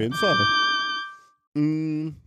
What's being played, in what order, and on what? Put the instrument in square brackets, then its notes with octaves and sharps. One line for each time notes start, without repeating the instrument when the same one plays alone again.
[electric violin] D6 G6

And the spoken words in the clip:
jeden Fall. Mm,